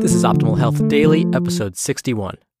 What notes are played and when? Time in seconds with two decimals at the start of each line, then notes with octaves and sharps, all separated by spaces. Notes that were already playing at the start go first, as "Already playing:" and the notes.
Already playing: A3
0.10 F3
0.34 D3
0.56 D3
0.80 A3
1.03 F3